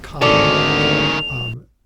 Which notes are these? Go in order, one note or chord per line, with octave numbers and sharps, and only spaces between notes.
G#1 D2 D3 D#3 C#4 A4 D5 F7